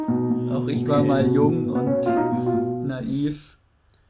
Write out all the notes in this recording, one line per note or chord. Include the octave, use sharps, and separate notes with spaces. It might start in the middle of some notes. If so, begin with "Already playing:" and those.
Already playing: D#4
B2
B2
B2
B2
B2
B2
B2
B2
B3
B2 C#4
B2 F4
D#4
B2
F4
B2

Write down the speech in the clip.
Auch ich okay. war mal jung und naiv